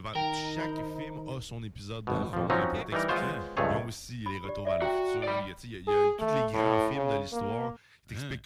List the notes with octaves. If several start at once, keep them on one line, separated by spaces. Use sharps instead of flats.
D#3 D#4 A#4 G5
C5 B5
G#1 B2
F2 F3
F3 F#3 C4 C#4 D#4
E3 G3 D#4 A#4
G#3 B3 F4 C5 C#5
C#2 G2 F3 A3 G#4 C#5
B5
G4 D5
D5 E5
F#4 G5 A#5
D5 B5
G#4
A3
A2
C#3
A#3